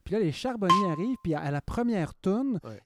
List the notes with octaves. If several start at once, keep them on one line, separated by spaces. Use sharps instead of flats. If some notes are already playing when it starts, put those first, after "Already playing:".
C6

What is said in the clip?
Puis là, les charbonniers arrivent, puis à, à la première Ouais.